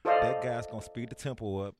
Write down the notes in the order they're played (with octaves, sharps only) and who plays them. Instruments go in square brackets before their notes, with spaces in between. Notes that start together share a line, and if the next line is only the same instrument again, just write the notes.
[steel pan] F4 A4 C5 D5 D#5 F5